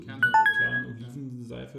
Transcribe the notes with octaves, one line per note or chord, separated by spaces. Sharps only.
F#6
A5
G#6